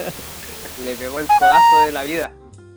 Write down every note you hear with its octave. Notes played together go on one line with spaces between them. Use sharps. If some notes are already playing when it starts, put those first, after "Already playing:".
G#5
F#5
A#5